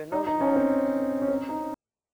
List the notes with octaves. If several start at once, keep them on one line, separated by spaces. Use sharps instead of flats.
D#4
D#4
C#4
C4
C#4
C4
D#4